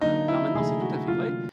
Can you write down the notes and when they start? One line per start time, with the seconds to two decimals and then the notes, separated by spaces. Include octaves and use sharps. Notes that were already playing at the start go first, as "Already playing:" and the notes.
0.01 D3 F#3 A#3 D4 D#4
0.28 E4
0.55 C3 E3 A3 G#4
0.81 F#4
1.08 F#3 A#3 D#4 F4 G4